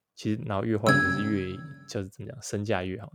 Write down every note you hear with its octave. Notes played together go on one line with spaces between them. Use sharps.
G2 C#3 A#3 E6 G#6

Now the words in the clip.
其实然后越换也是越就是怎么讲，身价越好。